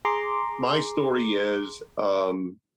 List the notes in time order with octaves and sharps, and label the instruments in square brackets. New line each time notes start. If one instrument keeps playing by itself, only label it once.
[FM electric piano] G#4 A#5 C6 D6